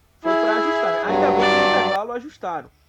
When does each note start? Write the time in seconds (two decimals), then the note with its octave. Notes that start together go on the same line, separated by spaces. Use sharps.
0.25 E4 G#4
1.05 G2 F#3
1.40 D5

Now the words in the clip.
foi para ajustar, né? Ainda bem que no intervalo ajustaram,